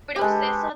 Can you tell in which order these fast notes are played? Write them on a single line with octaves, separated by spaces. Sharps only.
G4 B4 G#3 A4